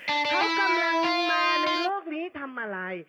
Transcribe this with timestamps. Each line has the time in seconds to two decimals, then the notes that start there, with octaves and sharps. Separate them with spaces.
0.09 D4
0.25 D4
0.41 E4
1.04 F4
1.67 F4